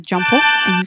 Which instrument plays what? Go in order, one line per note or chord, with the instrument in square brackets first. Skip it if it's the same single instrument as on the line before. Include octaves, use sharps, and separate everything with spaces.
[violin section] A5 D6 F#6 G6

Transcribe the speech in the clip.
jump off and you